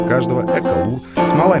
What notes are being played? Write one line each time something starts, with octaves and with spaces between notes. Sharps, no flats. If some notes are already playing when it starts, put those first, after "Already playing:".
Already playing: A2 F3
C4
C4
A2 F3 D4